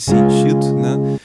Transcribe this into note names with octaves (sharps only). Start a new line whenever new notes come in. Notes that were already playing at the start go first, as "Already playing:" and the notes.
C#3 G#3 F4